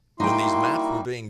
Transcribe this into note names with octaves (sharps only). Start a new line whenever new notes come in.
G3 A#3 D#4 E4 F#4 G5 C6